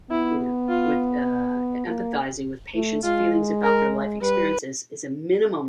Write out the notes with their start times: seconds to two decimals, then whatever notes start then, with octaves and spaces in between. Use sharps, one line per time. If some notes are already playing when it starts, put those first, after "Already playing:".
0.10 B3 E4
0.68 F4
1.87 A#3
2.75 A3
3.04 G#3 F4
3.63 A#4
4.21 G3 B4